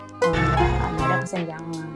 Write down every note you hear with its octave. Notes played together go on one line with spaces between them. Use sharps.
B4 C6
C2 G#2 E3 A4
A#3 F4 G#4 G#5
C3 C4 E4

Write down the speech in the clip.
eh, nggak nggak ada kesenjangan.